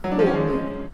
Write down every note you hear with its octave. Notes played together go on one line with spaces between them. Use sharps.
F#3
D4
F3
C#4
G#3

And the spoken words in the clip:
豁免